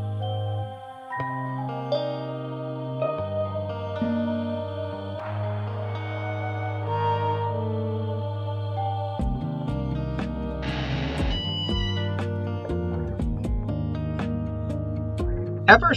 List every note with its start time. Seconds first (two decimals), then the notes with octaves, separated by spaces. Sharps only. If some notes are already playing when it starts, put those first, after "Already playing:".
0.20 C5 F#5 G7
1.10 B5 A#6
1.58 G#5
1.92 D5
3.02 D#5
4.01 A#3
5.87 F#5
6.85 D#3 A#4
7.48 A3
8.77 G5
10.62 D#2 C#3
11.30 B5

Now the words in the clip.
Ever